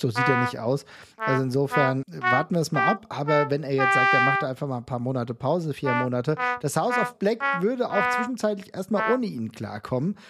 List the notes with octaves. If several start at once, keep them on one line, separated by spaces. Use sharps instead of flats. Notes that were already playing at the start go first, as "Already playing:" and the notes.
B3
A3
B3
F#4
G4
A4
G4
D4
B3
B3
C#4
B3
A3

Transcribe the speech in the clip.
So sieht er nicht aus. Also insofern warten wir es mal ab. Aber wenn er jetzt sagt, er macht da einfach mal ein paar Monate Pause, vier Monate, das House of Black würde auch zwischenzeitlich erstmal ohne ihn klarkommen.